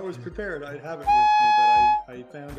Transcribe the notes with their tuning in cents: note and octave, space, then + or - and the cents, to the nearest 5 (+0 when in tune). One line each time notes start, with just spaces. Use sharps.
G#5 +30